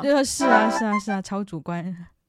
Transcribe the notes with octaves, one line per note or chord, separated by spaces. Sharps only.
G3 C4 E4 G5
F#5
G5
A5
C6
G5